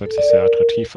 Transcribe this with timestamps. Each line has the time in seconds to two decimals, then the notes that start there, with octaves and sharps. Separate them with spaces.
0.06 A4
0.18 D5
0.30 A#4